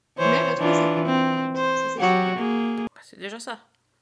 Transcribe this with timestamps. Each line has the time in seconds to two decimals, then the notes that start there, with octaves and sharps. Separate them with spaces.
0.18 E3 C5 C#5
0.57 E3 D4 F4
1.06 C4
1.56 C5
2.00 F#3 F#4 G4
2.36 A#3 G#4